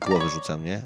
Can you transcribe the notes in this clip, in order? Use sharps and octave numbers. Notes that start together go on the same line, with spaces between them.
C#5 D5 F5 A#5 B5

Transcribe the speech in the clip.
głowy rzucam, nie?